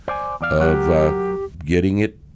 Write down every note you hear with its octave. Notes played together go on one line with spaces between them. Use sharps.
C5 D5 G#5
E2 D5 F5
F#3 G4 A#4 F#5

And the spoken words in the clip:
of uh, getting it